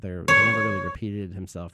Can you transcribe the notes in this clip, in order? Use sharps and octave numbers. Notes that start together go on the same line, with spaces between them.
C#5